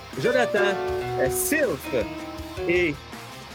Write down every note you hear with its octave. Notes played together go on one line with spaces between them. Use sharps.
D5
A3 D4 F#4 F5
B2
D#4 E4
F#3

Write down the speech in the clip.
Jonathan, euh, Sylph et